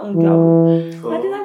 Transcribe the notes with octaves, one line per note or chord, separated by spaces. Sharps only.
E3